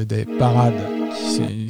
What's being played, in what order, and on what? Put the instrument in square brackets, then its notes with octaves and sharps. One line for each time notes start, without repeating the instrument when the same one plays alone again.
[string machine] A#3 D#4 G#4 E5